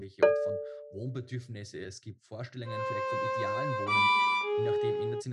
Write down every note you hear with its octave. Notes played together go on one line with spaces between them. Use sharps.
A4 D5
C5
B5 D6
G#4